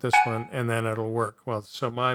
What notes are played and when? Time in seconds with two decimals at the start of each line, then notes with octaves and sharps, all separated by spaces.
0.13 F#5 G#5 C#7 D#7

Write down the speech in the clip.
this one, and then it'll work. Well, so my